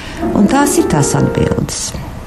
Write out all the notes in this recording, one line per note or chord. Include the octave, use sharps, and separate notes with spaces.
E4
A#2 F#3 A3 D#4 F4
D4 E4
F#4 G#4
G4 A4
G#4 A#4
A#4 C5
A#4 C5